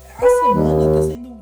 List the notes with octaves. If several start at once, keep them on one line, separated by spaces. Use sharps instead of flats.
B4
D#2